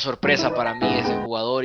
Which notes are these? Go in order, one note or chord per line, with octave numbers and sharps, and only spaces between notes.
G#2 F#3
D#3 E4 D#7
B4 D5 D#5
A5 A#6
G#1 G2 A#2 B3 E4 G#4
D2 G#3 B3 B4 G5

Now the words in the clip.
sorpresa para mí ese jugador